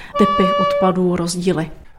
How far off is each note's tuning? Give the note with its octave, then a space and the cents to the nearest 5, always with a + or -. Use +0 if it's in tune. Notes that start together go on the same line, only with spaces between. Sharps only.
D5 -35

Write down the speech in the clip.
typy odpadů rozdíly?